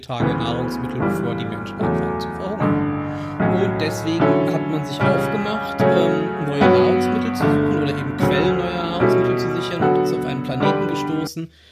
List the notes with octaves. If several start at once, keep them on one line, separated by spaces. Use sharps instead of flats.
D2 C#3 E3 B3
G1 G2 E3 G3
E2 C#3 F#3 A3
A1 G2 D3
B1 A2 F#3 C#4
D3 F#3 C#4 E4 A4
C#2 C#3 G3 C#4
C#3 F#3 A3 C#4
G2 F#3 B3 F#4 C#5
G1 G2 D3 A3
D2 C#3 F#3
B2 G3 C#4 E4 A4
D3 F#3 B3 F#4 A4
D3 G3 D4 G4 B4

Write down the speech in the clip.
Tage Nahrungsmittel, bevor die Menschen anfangen zu verhungern. Und deswegen hat man sich aufgemacht, ähm, neue Nahrungsmittel zu suchen oder eben Quellen neuer Nahrungsmittel zu sichern und ist auf einen Planeten gestoßen,